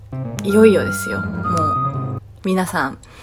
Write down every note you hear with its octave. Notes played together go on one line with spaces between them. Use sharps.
C3
A#2
G#2
G2 F6
F6
G2
F2 G#2
F2 G#2
G2 A#2 D#6
C3
C#3
G#2 C3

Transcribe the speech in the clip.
いよいよですよ。もう皆さん